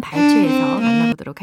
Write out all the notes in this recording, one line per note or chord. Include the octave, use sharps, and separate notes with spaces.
D4
C4
A#3